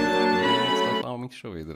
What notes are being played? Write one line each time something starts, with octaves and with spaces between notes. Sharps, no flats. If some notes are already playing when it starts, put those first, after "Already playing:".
Already playing: F#3 A#3 D4 A5
F#3 A3 C#4 B5